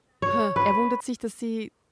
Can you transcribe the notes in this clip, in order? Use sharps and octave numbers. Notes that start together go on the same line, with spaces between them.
C#5
B4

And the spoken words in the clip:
Hä. Er wundert sich, dass sie